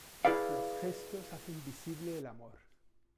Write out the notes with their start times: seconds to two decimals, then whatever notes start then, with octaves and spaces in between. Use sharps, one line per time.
0.25 E4 G#4 B4 D5 F5